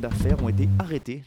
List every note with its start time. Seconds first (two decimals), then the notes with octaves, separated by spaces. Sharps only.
0.11 G2
0.20 F#2
0.29 F#3
0.38 G2